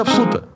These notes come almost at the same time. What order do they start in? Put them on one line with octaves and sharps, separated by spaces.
C4 D#4 G#3 A#3 F3